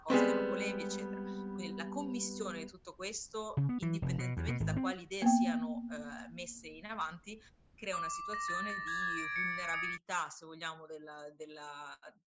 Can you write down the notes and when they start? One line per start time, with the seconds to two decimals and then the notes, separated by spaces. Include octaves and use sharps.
0.10 G3 G#3 B3 C4
3.57 C#3
3.69 B3
3.82 E3
4.02 F1
4.19 B2
4.37 E2
4.48 B2
4.60 G#1
4.77 C4
5.22 A#3 B3 G5
7.93 D6
8.34 A#6
8.48 A6
8.70 A6
8.88 G#6
9.02 G#6
9.18 D7
9.36 C#7
9.74 D#6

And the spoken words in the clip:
cosa che non volevi, eccetera. Quindi la commissione di tutto questo, indipendentemente da quali idee siano eh, messe in avanti, crea una situazione di vulnerabilità, se vogliamo, della, della,